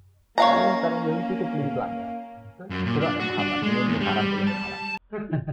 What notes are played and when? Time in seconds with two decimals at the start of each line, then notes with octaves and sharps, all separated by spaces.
0.38 A#3 C#4 C#5 F5 A#5
2.70 F#2
2.86 A#2
3.01 D4
3.20 F#4
3.39 D4
3.63 G#3
3.88 E2
4.01 G3
4.47 A5